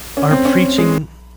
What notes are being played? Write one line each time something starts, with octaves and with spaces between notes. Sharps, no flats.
C#4
C4
C#4
G#3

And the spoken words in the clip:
our preaching,